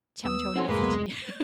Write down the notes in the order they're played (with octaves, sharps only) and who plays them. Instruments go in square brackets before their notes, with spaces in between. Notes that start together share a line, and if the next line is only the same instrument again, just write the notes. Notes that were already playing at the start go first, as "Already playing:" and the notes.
[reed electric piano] D#2 D#6 [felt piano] B3 [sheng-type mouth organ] E6
[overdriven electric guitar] C4 C#4 [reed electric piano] D#4 F#4 A4 [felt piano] F#5 C6
[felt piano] F1 [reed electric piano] G#2 [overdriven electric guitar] G#3 [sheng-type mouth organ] A#3 B4
[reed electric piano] C#2 F#3 B3